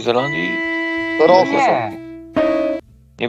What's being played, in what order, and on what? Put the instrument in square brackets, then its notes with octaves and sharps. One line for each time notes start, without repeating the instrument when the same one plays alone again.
[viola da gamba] E4 [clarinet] B5
[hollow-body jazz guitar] C#4 D#4 C#5 [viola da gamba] E4 [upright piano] D#5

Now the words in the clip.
Zelandii? To nie, Nie